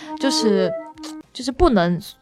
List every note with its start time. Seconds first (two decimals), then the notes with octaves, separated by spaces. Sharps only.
0.01 D#4
0.19 D#4
0.38 A4
0.57 E5
0.76 D#4
0.95 D#4